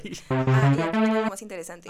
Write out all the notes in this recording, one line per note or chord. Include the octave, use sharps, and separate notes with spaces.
C3
C3
C#3
E3
A3